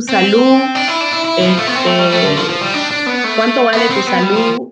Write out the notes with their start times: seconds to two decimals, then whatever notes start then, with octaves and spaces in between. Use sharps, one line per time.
0.09 C4
0.75 D4
0.88 E4
1.01 D4
1.12 E4
1.25 E4
1.41 F3
1.57 A3
1.67 B3
1.75 C4
1.87 A3
1.99 G3
2.12 A3
2.25 D3
2.37 F3
2.50 F3
2.61 G3
2.74 D4
2.91 D4
3.06 B3
3.24 A3
3.73 B3
3.90 C4
4.07 B3
4.23 G3
4.35 F3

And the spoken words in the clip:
salud, este, ¿cuánto vale tu salud?